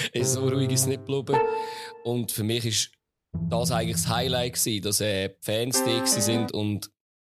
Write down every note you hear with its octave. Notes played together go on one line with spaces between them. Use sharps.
G#2 C3 G4
A4 A#4 A5
E2 G2 E3 F3
C4 G4 C5 A5
G#3 D5
B3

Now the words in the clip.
So ruhig ist es nicht geblieben. Und für mich ist das eigentlich das Highlight gewesen, dass äh, Fans da sind und